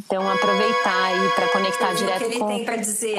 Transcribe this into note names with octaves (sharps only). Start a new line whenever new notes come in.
B4 F5 C#6 G#6